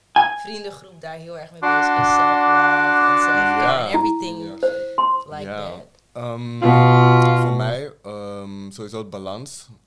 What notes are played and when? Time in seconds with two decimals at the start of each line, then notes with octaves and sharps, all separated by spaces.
0.16 G#5
1.63 D4 F#4 F#5 A5 C6 D6
3.94 E4
4.63 C5
4.98 C6
6.62 B2 F4